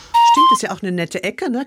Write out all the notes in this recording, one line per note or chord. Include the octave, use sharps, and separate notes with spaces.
A#5
C6